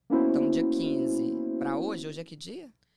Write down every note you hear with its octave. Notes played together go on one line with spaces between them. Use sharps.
A#3 B3 C#4 E4 F#4 C5